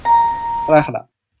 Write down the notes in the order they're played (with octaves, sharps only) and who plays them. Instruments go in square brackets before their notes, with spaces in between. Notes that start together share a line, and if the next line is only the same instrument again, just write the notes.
[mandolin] A#5